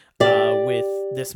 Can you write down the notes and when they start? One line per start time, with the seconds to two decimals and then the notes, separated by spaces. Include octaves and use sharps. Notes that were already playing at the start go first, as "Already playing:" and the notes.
0.20 G4 D5